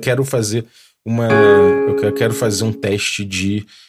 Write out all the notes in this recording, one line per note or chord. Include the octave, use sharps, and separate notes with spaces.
C#4 F#4 G#4 D7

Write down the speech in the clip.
quero fazer uma, eu quero fazer um teste de,